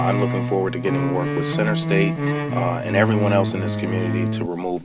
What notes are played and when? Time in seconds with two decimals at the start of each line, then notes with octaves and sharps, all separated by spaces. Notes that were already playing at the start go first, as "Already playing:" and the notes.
Already playing: B2
0.86 C#3
1.19 D3
1.53 E3
1.86 E3
2.20 D3
2.53 B2
2.87 A2
3.54 G#2
3.87 A2